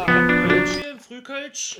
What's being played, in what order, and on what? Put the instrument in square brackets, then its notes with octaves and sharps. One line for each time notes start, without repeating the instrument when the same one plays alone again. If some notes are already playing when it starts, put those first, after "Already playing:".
[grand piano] F3 [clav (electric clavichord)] B3
[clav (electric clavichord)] D4
[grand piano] F3
[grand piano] F#3 [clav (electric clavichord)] D4